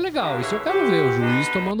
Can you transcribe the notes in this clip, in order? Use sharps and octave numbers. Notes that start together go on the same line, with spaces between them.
D3 A#3 G4
F#2 B2 E3 E4 G#4 C#5
G#2 E3 F#4 G4
B2 D3 D4 D#4